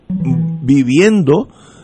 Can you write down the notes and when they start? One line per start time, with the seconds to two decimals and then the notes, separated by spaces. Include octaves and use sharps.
0.10 F#3
0.20 E3
0.30 E3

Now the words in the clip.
viviendo